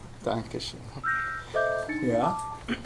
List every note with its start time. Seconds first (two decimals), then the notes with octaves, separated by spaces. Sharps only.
1.04 E6 F6 G6 A#6
1.54 A4 C5 D#5 E5 D6 G6
1.88 D4 D#4 A6 C#7
2.22 A5 D6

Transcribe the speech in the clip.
Dankeschön. Ja.